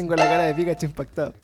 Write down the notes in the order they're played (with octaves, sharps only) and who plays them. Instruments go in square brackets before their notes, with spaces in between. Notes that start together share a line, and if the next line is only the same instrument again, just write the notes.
[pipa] E5 F5 A5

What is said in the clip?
tengo la cara de Pikachu impactado.